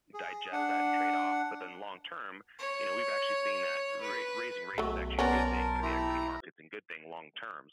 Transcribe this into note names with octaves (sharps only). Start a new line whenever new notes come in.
G#4
D4 F#5
C#5
B4
B1 F#3 A3
B3 C#4 A#4 C5 D5 A5 A#5
A#4
A3 E4 G4 A#5